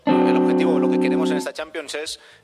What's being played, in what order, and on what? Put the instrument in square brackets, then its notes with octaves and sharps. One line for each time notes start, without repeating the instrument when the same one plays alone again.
[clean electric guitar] F#3 C4 D4